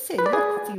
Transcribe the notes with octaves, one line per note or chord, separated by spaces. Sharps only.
B4
D5
G#4